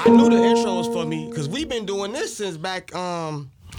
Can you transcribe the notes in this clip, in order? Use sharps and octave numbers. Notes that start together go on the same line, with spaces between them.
A#3 A#4